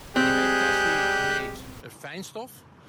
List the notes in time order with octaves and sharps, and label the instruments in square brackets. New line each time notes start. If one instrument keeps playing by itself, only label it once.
[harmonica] G3 G#3 G4 [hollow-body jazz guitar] C4 [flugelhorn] G#4 [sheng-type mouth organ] F#6 G6